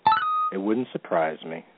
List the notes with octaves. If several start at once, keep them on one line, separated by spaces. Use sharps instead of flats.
A5
E6
F#6
D#6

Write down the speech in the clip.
it wouldn't surprise me.